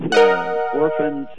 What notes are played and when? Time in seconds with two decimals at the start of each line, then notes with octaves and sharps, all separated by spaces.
0.12 A#4 D#5 F#5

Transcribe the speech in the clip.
uh, orphans